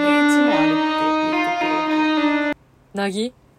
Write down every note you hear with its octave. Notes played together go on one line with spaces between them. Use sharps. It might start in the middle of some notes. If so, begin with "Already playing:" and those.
Already playing: D4
D#4
D#4
F4
D#4
D#4
D4